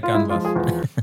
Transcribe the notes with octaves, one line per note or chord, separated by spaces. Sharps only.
F4
G#3 E4
F4
F3
G#4
E2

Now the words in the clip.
gern was.